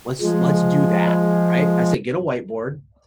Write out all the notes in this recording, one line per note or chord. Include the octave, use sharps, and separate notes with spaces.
F3 G#3